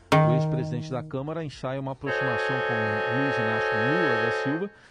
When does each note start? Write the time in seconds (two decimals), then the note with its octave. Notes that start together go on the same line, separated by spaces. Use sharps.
0.12 D#3
2.07 F#4 A4 C5 C#5 D#5 G#5